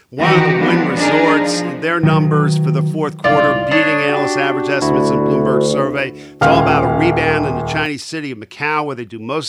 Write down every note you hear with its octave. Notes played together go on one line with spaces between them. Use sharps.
D#3 E3 D#4 F#4 G4
F3 G3 G#3 B3 C4 D4
D4 D#4 G#4 A#4
F3
D#3 F#3
C2 G#2 F4 D5
D4 C#5 D#6
F#4 G4
D2 E4 F#4
D#1 C#2 F5 F6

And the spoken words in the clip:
One of them, Wynn Resorts, their numbers for the fourth quarter beating average estimates in Bloomberg survey. It's all about a rebound in the Chinese city of Macau, where they do most